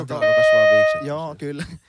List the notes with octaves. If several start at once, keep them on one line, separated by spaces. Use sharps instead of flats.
D#5